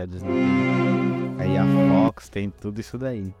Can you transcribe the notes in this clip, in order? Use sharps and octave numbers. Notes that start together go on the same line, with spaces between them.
C3 G3 C4 F4
C#3 G3 C#4